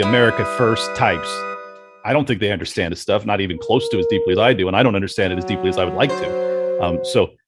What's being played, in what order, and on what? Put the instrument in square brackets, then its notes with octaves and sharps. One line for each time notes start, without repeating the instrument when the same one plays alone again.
[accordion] G3 B4 D#6 [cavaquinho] E4
[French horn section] A#4
[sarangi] F#3
[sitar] C5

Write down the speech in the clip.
America First types. I don't think they understand this stuff, not even close to as deeply as I do, and I don't understand it as deeply as I would like to. Um, so